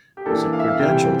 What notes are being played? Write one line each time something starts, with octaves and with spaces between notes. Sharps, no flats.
G4
E3 A#3 D4 A4
F5
E5
F5
C3 E3 G3 C4 G5